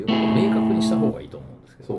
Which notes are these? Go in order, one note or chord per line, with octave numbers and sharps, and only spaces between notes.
A3 E4 G#4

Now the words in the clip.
いうことを明確にした方がいいと思うんですけど。